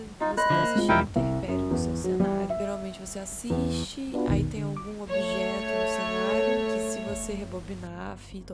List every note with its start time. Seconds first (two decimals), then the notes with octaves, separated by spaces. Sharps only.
0.21 D#4 F4
0.37 C5 D#5 B5 F#6
0.50 D3 F3 E4
0.63 A#3
0.75 G#3 F4
0.89 E1 F3 G3 D#4 E4 A#4 G5
1.16 C2
1.48 F#2
1.71 E2
2.04 F#3
2.20 G3
2.50 E5
3.50 E2
4.14 B3 D4 F4 F#4 B4
4.28 A#1 E2 B2 D#3
4.57 D3
4.77 D6
5.10 A3 C#5